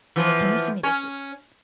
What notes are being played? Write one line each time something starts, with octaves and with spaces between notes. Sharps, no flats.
E3 F3 B3
C#4 C#5